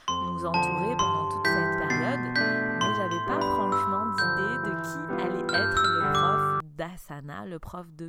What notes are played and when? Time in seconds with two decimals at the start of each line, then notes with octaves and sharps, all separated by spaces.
0.08 F2 C6
0.54 D3 F3 A5
0.99 G2 C6
1.44 E3 G3 G6 B6
1.90 B2 A6 C7
2.36 A3 D4 G6 B6
2.81 A2 C6
3.11 C6
3.27 G3 B3 D4
3.41 B5
3.72 G2 E6
4.18 D3 F3 G6
4.63 E3
5.08 G3 B3 F4
5.49 F6
5.54 G2 G6
5.77 E6
5.85 F6
6.00 D3 G3
6.15 D6